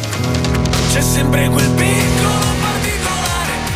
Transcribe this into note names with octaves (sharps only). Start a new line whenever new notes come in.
E2 B2